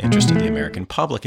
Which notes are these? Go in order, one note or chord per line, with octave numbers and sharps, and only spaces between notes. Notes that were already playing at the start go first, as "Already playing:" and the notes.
A#2
G#3
B2
E3
A3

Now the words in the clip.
interest of the American public.